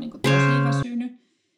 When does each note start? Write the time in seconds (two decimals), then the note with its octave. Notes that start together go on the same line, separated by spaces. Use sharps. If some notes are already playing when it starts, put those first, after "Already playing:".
0.24 C#3 C5 C#5